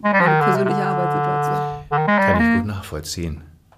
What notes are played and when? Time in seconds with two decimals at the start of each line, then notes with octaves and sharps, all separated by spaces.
0.04 G#3
0.13 G3
0.20 F3
0.27 D#3
0.41 D3
0.55 C3
0.65 C3
0.69 D3
1.91 D3
1.97 D#3
2.08 G#3
2.18 G3
2.34 G#3
2.39 A#3